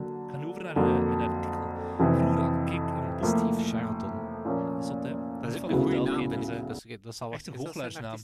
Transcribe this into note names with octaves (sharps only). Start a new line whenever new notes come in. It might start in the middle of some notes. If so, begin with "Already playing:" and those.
Already playing: D3 F#3 A#3
F2 D3 F#3 A#3
F2 C3 E3
A2 F3 A#3
A#2 F3 A#3 C#4
D2 C#3 F#3 B3 E4